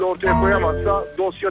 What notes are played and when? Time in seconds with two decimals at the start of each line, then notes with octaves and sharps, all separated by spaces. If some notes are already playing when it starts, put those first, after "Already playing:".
0.24 F#1 D#2 E3 A#3 E5 A#5 C#6
0.52 F2 A4 D5 G6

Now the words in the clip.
ortaya koyamazsa dosya